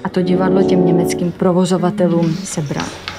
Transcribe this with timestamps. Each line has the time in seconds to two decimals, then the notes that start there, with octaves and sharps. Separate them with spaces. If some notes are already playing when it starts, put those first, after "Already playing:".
0.21 D#3 F#3 A3 C#4 F#4
1.78 G#3
1.98 F#3
2.18 G#3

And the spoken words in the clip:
a to divadlo těm německým provozovatelům sebral.